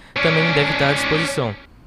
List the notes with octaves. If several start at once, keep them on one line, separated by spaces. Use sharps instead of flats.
C#4 D4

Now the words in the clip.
Também deve estar à disposição.